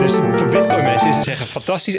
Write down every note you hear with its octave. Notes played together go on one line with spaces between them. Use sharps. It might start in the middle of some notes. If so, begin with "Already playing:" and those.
Already playing: F#3 G4
A3
A4
A#2
A#4
A#2
A3 D5
A2 F#5
A2 G5
G5
A3 A5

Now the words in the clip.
Dus voor bitcoin mensen is het zeggen fantastisch.